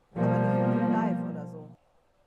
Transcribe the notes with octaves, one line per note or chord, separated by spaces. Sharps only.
B2 F3 G3 A#3